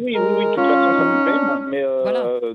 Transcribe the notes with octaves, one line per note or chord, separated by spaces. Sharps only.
G#3 A#4
C#4 F4
D#4
D4